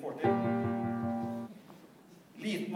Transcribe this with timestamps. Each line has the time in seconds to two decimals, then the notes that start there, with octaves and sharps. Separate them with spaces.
0.24 A#2 G3 G4
0.44 A#2
0.64 A#2
0.83 A#2
1.03 A#2
1.23 A#2